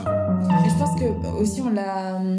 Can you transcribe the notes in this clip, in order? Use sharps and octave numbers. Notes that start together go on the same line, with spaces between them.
G2 D#5
F#3
E3 A5
F#2
E2
E2
G3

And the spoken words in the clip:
Ah. Quoi. Mais je pense que aussi on l'a